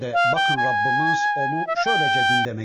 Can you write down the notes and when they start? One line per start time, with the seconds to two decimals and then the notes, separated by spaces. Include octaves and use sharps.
0.14 F5
0.35 G5
0.57 G#5
1.67 E5
1.76 F5
1.85 G5